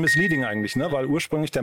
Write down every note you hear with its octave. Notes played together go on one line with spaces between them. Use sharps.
A#6